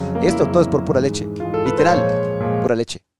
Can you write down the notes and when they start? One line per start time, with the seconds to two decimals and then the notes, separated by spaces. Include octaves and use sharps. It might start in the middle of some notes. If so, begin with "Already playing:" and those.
Already playing: F2 C#3 F#3
0.15 A#3
0.28 E4
0.40 F2 C#3 F#3 E4
0.90 G#2 E3 G#3
1.40 G#2 E3 G#3 F4
1.54 A4
1.66 B4
1.78 C5
1.91 A#2 F3 G#3 C#5
2.40 A#2 F3 G#3